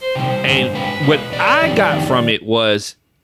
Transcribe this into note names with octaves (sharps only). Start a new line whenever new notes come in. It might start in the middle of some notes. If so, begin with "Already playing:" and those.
Already playing: C5
C3 D#3 G3
G2 D3 G#3
G2 D3 G#3 B4
B2 G#3
B2 G#3 D5
F2 D#3 G3
F2 D#3 G3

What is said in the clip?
And what I got from it was,